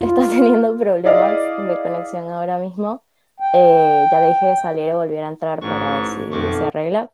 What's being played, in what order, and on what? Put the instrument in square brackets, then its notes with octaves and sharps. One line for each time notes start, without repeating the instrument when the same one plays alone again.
[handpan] F4
[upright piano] E4 G#4 D5 D#5 F5
[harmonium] G5
[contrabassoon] A1 [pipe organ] G#2 C#6 [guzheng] D4
[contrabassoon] B1 [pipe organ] F2 C#6 D6 [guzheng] B2 F3 A3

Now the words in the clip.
está teniendo problemas de conexión ahora mismo. Eh, ya le dije que saliera y volviera a entrar para ver si se arregla,